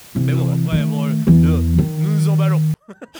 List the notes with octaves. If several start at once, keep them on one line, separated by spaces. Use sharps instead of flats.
C3 E3
D#3 A3
E2 E3
D#3